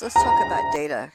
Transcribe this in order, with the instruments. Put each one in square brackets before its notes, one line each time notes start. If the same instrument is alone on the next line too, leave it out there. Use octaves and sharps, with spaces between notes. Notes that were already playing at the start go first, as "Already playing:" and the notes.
[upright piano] A#5